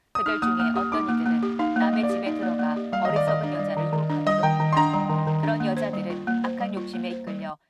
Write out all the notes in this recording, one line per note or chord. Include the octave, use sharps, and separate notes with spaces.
D#6
D#4 F6
A#3 D#6
A#3 F6
G4 D#6
D#4 D6
A#3
A#3
G4
D#4 F5
A#3
D#5
A#3
D5
G4
D#4
A#3
A#3
G4
G3 F5
D#3 D#5
D5
D#3 D#5
D4
G3
D#3
D#3
D4
G3 D#5
D#3 G5
D#3
C6
D4 A#5
G3 A#5
D#3
D#3
D4
A#3
C5
G3
F4
A#3
C5
G3
F4
A#3
C5
G3